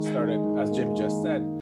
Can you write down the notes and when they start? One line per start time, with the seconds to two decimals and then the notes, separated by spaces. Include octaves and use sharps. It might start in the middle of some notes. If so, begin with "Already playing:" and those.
Already playing: D#3 G#3
0.18 D#4
0.44 D#3
0.71 A#3
0.97 D#3
1.23 D#4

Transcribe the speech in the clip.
started, as Jim just said,